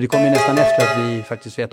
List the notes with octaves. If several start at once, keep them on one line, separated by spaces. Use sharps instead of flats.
A3
C#4 G#4
A3
C#4 G#4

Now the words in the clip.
det kommer ju nästan efter att vi faktiskt vet